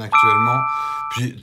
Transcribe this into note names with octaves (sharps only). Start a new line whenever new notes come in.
A5 D6 E6 D7